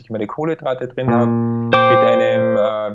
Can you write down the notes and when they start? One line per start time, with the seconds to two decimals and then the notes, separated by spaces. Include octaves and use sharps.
1.08 A#2
1.73 C5 G5 D6